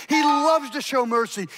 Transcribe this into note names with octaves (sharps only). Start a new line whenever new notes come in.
A5
A#5
D#6